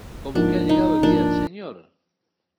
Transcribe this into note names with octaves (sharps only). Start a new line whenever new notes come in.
G#2 F3 A#3 D4
D#4
G#2 F3 A#3 D4